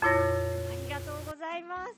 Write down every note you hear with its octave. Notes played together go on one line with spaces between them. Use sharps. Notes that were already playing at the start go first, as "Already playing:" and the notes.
F2 A#2 E4 C#5 A#6